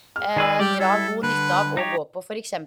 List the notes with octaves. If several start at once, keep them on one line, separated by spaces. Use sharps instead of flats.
F6
D#3 G#4 B4 D5 E6
G3 G4 D5
E4 A4
D3 B4
D#4 G4 C#5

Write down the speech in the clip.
eh, dra god nytte av å gå på f.eks.